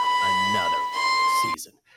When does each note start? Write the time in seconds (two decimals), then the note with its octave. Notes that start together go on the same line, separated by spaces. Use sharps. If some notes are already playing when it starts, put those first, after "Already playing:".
Already playing: B5
0.95 C6